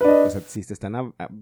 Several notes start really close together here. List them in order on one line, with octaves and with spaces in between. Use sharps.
B4 D4 D#5